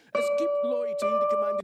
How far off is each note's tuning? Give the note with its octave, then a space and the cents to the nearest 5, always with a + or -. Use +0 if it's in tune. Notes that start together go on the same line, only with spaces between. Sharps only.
D5 -25
D5 +10